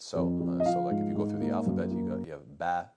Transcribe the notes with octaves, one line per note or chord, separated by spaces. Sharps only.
F2
F2
D#5
F3 F5
G#2
G#2
A#3
F#2
A#3